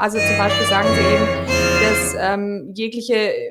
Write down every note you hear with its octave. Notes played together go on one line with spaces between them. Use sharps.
G2 E3 D#5
D5
F2 C#3 E3 C#5
E2 C#3 F3 C5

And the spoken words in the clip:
Also zum Beispiel sagen sie eben, dass ähm, jegliche